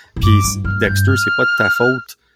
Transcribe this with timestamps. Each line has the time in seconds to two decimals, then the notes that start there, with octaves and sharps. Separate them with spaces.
0.16 A2
0.23 G2 D6
0.44 G2
0.64 G2 F6
0.85 G2 G6
1.07 F6